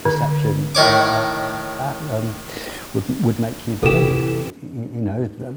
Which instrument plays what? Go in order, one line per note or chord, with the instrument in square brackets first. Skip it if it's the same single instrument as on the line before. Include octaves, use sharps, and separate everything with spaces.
[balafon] D3
[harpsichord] A2 D#3 C#5 D6
[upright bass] C3 [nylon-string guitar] E3 G4 [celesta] A4 E7